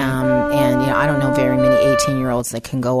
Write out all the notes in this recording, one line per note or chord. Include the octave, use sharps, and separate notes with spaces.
D4
D5